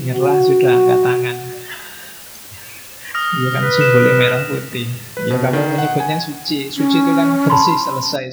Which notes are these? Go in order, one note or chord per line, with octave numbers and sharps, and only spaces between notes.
F#4
D#6 F6 A#6
B4
E7
B4
B2
D#3
F#5
G#5
C#4
A5 B5 C6